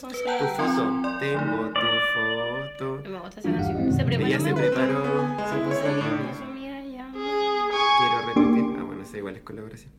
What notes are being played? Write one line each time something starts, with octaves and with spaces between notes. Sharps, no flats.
B4
F#5 G5 A5 A#5 F#6 G6
F3 C4 F4 C6
D5 C6
F3 A3 D#4
D5
E3 F3 G3 D4 F4 F#4
G1 E2 G2 G4 F5 F#5
G#3 C4 E4 D5 D#5
F#2 B2 D#3
C3 F3
D3 G3 C#4 D#4 G4 A4
B4
C4
G#4
B3
G#5
G#3
E4
C#5
D4
A2
G#4
G#5 C#6
A#3 D4 G4 C6 D6